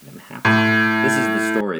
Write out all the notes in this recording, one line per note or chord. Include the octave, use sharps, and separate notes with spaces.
A2